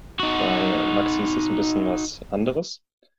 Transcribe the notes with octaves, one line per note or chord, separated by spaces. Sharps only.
D#4 F#4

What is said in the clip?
Bei Maxi ist es ein bisschen was anderes.